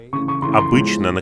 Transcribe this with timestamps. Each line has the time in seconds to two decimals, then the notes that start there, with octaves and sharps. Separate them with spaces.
0.13 C#3 E3 A3 C#6
0.28 C#6
0.42 C#3 E3 A3 C6
0.57 C6
0.72 A2 F3 G#3 B3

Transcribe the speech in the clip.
Обычно на